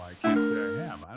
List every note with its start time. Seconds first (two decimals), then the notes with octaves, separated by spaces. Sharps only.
0.24 A3 D4 E4
0.36 A#4